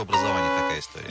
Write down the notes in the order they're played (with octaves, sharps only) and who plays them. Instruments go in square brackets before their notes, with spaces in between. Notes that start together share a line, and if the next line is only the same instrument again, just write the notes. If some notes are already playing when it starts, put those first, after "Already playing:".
[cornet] C#4 [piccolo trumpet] B4 [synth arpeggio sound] A#5